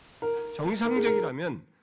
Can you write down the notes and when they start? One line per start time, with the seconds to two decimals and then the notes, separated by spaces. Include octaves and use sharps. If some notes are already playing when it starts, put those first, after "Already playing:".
0.22 A#4
0.85 A#4
0.96 G#4
1.06 A#4